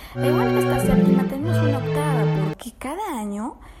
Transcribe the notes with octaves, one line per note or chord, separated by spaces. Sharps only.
B2 F#4 C#5 G5 F6
F3 G3 A4
A2 B4 E5 G6
D#3 A4